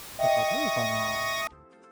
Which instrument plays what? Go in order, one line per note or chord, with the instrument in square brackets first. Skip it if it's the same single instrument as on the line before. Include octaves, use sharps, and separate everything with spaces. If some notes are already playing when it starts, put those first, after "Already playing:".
[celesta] D#5 E5 G5 [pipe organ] C#6 D#6 A#6